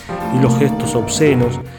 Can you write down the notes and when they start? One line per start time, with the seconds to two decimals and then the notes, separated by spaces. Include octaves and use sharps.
0.09 F3 G3
0.23 A2
0.37 A#3
0.53 A#3
0.67 D#3
0.82 D#3
0.96 G1
1.12 G2
1.26 F#1 F#3